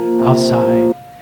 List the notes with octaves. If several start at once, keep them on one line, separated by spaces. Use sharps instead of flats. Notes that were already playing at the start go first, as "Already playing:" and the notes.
Already playing: F3 A#3
C3
F3 A#3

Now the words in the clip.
outside.